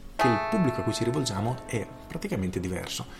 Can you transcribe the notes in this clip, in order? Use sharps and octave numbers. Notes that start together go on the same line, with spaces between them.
A3 G#4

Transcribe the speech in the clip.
che il pubblico a cui ci rivolgiamo è praticamente diverso.